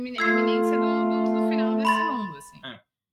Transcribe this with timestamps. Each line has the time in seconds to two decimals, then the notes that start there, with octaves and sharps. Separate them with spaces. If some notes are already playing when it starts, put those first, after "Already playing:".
0.18 A3 F4 E6 G#6 C7
1.85 B5 C6 A6